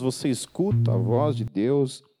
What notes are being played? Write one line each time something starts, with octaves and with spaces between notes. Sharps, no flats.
A#2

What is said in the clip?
você escuta a voz de Deus